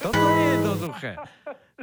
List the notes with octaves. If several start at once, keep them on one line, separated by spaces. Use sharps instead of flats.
G#2 E3 G#3 E4 B4 B5